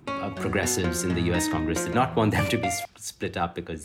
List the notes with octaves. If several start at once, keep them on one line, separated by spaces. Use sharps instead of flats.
C#4
F#2
B2
F3
G#2
D#4
F3
E2
D5
F5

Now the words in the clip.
Uh, progressives in the US Congress did not want them to be split up because